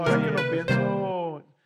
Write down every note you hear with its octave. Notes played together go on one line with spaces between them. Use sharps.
C3 D#3 G3 A#3 A#4
B4
C3 D#3 G3 A#3 C5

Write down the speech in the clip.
Ahora que lo pienso,